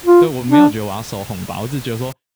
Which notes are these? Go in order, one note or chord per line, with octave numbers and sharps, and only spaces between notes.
F4
D4